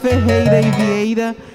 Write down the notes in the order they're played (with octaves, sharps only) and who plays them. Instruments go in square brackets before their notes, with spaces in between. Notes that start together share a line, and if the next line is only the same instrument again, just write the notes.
[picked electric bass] F#2 [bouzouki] E3
[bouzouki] F#3
[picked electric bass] C#3 F#3 [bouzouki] G#3
[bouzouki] A2 A3
B3
A2 A3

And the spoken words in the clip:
Ferreira e Vieira,